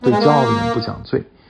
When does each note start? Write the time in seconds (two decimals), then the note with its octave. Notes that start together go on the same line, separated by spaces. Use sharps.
0.03 B3
0.11 G#3
0.20 A#3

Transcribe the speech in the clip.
对骄傲的人不讲罪，